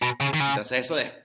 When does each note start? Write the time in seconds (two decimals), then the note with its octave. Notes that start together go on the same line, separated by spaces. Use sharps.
0.02 B2
0.21 C#3
0.34 D#3
0.40 C#3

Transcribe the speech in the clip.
Entonces eso